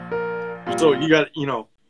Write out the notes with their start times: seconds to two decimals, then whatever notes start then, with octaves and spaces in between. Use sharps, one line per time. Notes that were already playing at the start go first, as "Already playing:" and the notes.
Already playing: A#1 A#2 F3
0.12 A#4
0.67 A#1 A#2 G3 F4